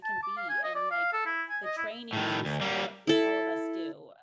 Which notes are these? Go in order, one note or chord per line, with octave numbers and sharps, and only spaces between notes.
A5
D6
F5
G#5
D#5
D5
F5
A4
E4
G#5
D#5
E4
A2 D#3
D2
G3 A#3
E4 A4